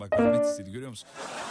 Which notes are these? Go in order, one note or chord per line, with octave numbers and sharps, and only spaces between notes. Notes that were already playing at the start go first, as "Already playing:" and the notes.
D#5
A#3
D4